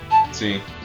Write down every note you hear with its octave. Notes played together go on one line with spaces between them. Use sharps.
A5